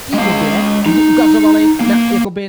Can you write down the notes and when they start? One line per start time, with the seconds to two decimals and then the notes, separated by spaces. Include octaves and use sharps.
0.14 G#3 F5
0.86 D#4
1.80 A#3